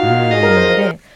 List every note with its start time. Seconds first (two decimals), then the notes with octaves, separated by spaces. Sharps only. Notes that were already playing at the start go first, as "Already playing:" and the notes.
Already playing: D#4 F4 F#4 A#4 F5
0.31 G#4 D#5
0.43 A#4
0.56 C5